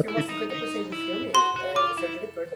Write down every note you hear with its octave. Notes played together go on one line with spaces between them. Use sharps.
E4
D#4
D#4
E4
F#4 C6
F#4
F4 D6
E4